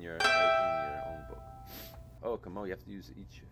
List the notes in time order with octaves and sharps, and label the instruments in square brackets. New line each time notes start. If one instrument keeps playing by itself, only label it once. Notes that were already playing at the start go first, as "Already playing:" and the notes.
[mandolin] E5 G5